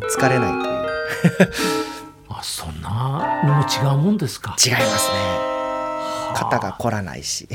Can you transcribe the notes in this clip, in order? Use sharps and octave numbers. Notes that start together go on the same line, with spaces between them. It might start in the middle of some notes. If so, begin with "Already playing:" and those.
A4 B4
C4 F#4 A#4 G5 G#5 F6
D#5 D#6
A#4 G6
C#4 D#4 A4
C3 D4 A5 A#5
C4 C5 D6
C4 D#4 E5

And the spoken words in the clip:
疲れないというあそんなにも違うもんですか？違いますね。肩が凝らないし。